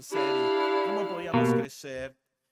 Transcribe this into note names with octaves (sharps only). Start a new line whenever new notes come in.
D4 E4 G4 F5
B2 A#3 G4